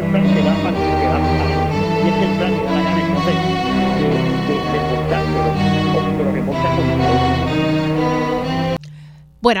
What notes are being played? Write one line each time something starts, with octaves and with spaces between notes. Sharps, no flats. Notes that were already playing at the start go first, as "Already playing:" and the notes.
Already playing: G2 E3
D#4
E2 D#3 G4
G4
G2 E3 A4
F#2 E3 E4
F#4
C2 C3 E3
F#4
D#2 D#3
G4
G2 D#3 F#4
E2 C3 E3 E4
F#4
F#2 D#3 D#4
B3
G2 E3 C4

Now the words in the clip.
el plan te va a, te va a si es que el plan le da la gana entonces de, de reembolsártelo o si te lo reembolsa completo. Bueno,